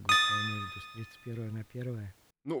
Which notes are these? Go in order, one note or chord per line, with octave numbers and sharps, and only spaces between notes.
D#6 A6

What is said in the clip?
год. Я имею в виду с 31 на 1. Ну,